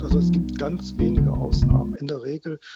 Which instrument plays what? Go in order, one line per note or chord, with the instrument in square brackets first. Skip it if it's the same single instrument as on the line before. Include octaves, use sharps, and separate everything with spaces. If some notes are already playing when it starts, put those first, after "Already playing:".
Already playing: [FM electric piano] C2 C3 G3 B3 D#4
[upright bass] F3
[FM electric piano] C2 B2 G#3 B3 F4 [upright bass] D#3
[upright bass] D3
C3
D3
B2
C3